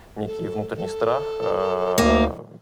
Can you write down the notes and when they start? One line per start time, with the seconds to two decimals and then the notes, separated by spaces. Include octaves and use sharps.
0.27 A4
0.76 A4
1.98 D2 A#3 D#4 F5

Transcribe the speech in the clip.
некий внутренний страх, э,